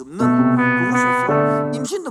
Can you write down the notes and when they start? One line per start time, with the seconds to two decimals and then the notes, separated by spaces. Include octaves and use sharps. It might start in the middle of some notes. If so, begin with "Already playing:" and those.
0.20 B2 A3
0.38 C3
0.57 B3
0.93 B3
1.28 D3 A3